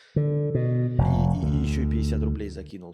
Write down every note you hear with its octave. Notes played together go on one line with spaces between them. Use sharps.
D3
B2
F1
D2